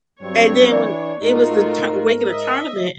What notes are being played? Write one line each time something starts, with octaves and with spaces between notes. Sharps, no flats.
G2 F#3 C4 D4 C#5
E3 D5
G#2 A3 D#4 F4 F#4 A#4
D#5 E5